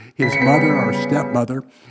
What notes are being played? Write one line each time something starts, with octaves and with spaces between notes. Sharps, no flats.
C#3 B6
C#7
B3 B6
G3